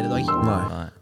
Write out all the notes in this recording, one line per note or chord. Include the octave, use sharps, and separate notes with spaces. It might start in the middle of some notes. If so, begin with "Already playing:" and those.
Already playing: D3 G3 G5
E2
C6 E6
E2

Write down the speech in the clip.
er i dag. Nei.